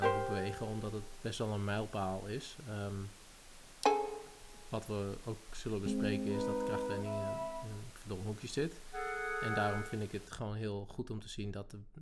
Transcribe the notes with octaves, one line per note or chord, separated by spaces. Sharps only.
G4 A#4 C5
G#4 A4 G#5
G#3 C4
D#4 B4
E5 B5
G#4 A4 F#5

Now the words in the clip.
over bewegen, omdat het best wel een mijlpaal is. Ehm, wat we ook zullen bespreken is dat krachttraining in een, in een verdomd hoekje zit. En daarom vind ik het gewoon heel goed om te zien dat de-